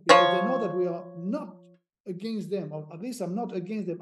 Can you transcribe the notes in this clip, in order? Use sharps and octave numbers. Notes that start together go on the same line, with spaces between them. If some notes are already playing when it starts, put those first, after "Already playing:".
F3 C#5